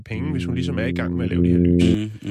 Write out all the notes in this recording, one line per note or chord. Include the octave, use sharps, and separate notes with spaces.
F2
F2